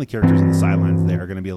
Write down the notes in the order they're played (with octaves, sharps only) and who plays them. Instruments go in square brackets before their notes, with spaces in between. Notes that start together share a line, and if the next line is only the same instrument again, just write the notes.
[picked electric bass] G2 E3 C4